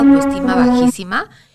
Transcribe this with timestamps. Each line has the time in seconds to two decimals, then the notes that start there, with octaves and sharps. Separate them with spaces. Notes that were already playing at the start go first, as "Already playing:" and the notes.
Already playing: C#4
0.44 B3